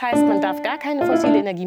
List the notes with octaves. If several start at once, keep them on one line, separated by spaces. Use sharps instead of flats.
D4
F4
E4
D4